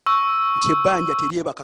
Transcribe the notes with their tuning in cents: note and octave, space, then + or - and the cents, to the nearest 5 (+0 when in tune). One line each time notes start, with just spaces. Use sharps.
C#6 +0 E6 +0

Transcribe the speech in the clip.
nti ebbanja teryebaka.